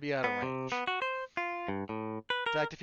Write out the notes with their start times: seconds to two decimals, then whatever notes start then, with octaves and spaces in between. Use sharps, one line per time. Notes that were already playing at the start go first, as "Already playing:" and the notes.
0.24 B3
0.42 C3
0.72 B3
0.87 F#4
1.02 C5
1.37 F4
1.68 G2
1.89 A2
2.30 B4
2.46 A#4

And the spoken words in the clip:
be out of range. In fact, if